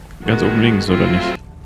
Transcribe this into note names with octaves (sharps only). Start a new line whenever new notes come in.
D#3 G#3 B3 F#4
F#3 A3 C4 E4 F4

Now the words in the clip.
Ganz oben links, oder nicht?